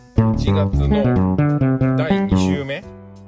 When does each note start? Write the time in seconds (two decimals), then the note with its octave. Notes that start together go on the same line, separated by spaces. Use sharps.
0.18 A2
0.34 D1
0.47 G2
0.73 C#2
0.91 G#3
1.04 B2
1.16 F#2
1.38 D3
1.61 C3
1.81 C3
2.10 G3
2.32 F#2